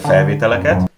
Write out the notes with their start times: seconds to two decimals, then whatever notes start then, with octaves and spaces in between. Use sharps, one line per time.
0.04 D3
0.52 F#2
0.71 F#2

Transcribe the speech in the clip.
felvételeket,